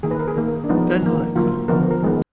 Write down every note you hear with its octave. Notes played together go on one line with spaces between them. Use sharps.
D#3 A#3 G#4
B4
A#4
G#4
D#3 A#3 A#4
D4
F3 G#3 B3 D#4
D#3 A#3
D3 F#3 A#3 F4
D3 F3 B3 A#4
A#4
D#3 G#3 B3